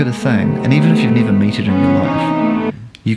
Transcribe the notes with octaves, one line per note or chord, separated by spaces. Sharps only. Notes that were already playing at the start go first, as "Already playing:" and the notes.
Already playing: G#3 A#3
C3 D#3 F#3 A3 B3
C3 E3 B3 C#4
C#4 D#4
A3 B3